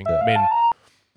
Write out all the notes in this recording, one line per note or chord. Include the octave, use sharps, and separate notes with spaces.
E5
F5
A5
A#5